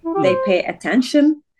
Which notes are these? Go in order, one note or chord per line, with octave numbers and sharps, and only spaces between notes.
E4
G4
C5